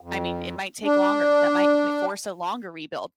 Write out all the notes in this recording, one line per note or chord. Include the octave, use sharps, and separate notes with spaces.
F2
D4